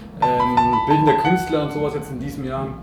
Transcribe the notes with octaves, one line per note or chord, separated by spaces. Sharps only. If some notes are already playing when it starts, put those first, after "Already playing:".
A5
B5
A5
B5
A5
A5
F#5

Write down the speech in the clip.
ähm, bildender Künstler und sowas jetzt in diesem Jahr